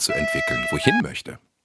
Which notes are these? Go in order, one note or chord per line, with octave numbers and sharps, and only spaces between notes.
E5
G#5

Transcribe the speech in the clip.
zu entwickeln, wo ich hin möchte.